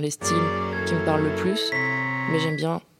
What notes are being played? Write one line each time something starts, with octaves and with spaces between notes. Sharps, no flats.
F#2 A#3 C#4 G#4 D5
E4 A4 G#6
C3 C#5 A#5 B6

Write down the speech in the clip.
les styles qui me parlent le plus. Mais j'aime bien